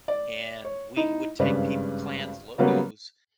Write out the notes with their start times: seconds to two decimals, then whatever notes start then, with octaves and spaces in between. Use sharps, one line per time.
0.08 D5
0.65 C#5
0.96 D#4 E4
1.39 G#1 G2 C#3 B4 D5
2.58 C#3 F#3 G3 A#3 B3